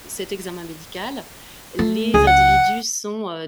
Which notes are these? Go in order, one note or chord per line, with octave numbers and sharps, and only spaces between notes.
A3
C#2 G#4
F#5